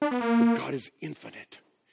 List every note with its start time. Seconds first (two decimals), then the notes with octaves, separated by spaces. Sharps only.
0.02 D4
0.11 B3
0.21 A#3